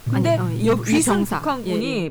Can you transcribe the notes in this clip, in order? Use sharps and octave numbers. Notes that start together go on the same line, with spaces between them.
A#2 C#3 G3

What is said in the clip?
근데 아니, 어, 여기 귀순 북한군이 예, 예.